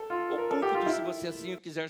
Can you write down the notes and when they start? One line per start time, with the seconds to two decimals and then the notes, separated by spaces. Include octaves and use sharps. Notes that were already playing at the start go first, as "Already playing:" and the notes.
Already playing: A4
0.10 F4
0.38 A#4
0.51 A4
0.62 G4
0.75 F4
0.86 E4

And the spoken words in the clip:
Ou púlpito, se você assim o quiser